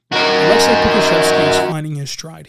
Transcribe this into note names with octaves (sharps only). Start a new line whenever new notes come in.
D#3 F#4 A#4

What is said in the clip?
Aleksej Pokusevski is finding his stride.